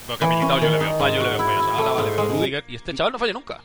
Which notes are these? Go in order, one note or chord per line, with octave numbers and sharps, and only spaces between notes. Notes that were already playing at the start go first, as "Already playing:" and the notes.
E3
C#4
D#3
D#4
G#2
F#4
E4
E4
A3
G#2
G#3